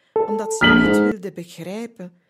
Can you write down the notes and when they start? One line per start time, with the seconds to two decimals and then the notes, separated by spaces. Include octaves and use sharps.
0.16 A4
0.61 A#1 F6 B6 F#7
0.83 G#2